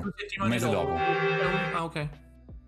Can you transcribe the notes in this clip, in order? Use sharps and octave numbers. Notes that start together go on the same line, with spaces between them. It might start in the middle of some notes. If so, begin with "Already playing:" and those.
G4
D#3 E3 C5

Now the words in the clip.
Due settimane mese dopo. È un- Ah, ok.